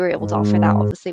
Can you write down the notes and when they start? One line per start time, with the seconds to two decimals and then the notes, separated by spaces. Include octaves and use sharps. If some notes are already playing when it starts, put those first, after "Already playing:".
0.16 G#2